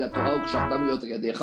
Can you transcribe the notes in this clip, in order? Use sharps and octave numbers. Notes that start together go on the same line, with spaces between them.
G#2 F#3 E4
E2 C#3 F#3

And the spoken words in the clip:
la Torah ou kshartam